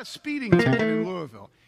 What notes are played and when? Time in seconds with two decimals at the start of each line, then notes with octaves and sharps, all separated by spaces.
0.52 F3
0.59 A#3
0.66 C3
0.73 A#3
0.79 A3